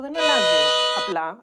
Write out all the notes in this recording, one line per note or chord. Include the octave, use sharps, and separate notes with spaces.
B4 D#5